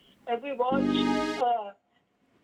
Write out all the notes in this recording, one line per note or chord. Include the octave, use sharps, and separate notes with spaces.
G1 D#4 G#4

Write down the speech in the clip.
and we watch uh, J-